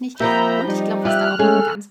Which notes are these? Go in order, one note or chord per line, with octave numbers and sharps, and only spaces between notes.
F3 A#3 C4 G4 E5 A#5 B5 G6
G3 D#4
F4 G4 E5 F6 F#6
G#3 A3 C#4 G#4 A4